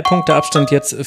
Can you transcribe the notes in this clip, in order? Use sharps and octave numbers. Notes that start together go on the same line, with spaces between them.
F#5 C#6
F#5 C#6
D#5 D#6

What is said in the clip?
Punkte Abstand jetzt